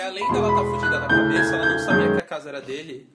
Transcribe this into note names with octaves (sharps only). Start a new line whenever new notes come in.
B5
E2 B2 G#3 C6
B5
C6
F#6
D2 C#3 E3 A3 G6
G#6
G6
F#2 D#3 G#3 G6